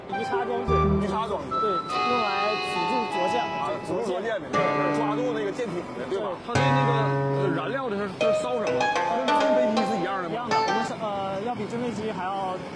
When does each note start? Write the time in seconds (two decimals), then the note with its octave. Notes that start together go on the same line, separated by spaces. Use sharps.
0.12 G5
0.33 G4
0.68 D#2 G4 D6
0.84 G3
1.51 E6
1.89 F#4 G#4 D#6
2.75 A5
3.11 E4 G#5
4.53 D3 D4 G#4 D5
6.55 C#3
8.21 D#5
8.67 E3
8.80 G#5
8.95 F3
9.28 D4
9.40 G#3
9.77 C4
10.51 A4
10.68 G4